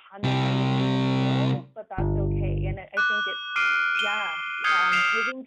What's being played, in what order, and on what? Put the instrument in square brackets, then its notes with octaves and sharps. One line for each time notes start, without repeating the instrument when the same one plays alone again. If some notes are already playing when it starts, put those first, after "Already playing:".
[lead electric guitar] C3 G3
[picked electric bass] G1
[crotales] D6 F#6
D6 F6 C7 D7 D#7
D#7 E7 G7
D#6 F6 G6 G#6 C7 C#7
F6 C7 D7 E7 F7